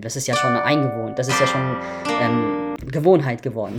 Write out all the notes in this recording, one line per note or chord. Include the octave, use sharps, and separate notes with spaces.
D5 F#5
F2 G3 C5 D5
A#3 D4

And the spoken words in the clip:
Das ist ja schon eingewohnt. Das ist ja schon ähm, Gewohnheit geworden.